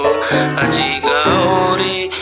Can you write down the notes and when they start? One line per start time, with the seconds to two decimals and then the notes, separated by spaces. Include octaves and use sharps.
0.04 A4 A#4 C#5 D5 E5
0.31 D3 C4 D#4 F#4 C5
0.61 B1 E2 D#3 E3 A#3
0.80 G5
1.03 A4 B4
1.25 G2 C3 E3 F#3